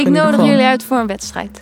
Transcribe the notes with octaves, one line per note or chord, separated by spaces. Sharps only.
A3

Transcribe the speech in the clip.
Ik nodig jullie uit voor een wedstrijd.